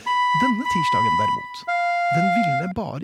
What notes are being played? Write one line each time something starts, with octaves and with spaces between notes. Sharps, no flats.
B5
B5
F5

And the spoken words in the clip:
Denne tirsdagen derimot, den ville bare